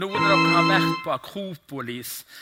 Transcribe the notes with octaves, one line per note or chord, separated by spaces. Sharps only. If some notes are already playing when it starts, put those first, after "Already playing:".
E3 C#4 A#4 C6 E6